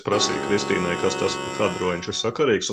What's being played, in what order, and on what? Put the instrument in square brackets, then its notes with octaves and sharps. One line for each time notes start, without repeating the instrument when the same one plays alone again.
[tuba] C#2 [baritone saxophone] F#3 [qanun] G#3 D4 G4 [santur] F#4